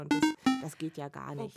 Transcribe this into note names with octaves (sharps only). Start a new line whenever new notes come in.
D4
D#4
C4